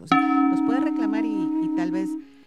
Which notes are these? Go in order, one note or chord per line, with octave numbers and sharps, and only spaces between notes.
C#4 D#4